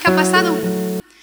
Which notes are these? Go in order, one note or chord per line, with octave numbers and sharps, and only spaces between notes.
F#3 E4
A3
F#3